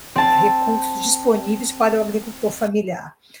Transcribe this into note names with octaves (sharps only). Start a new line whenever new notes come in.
C4 A5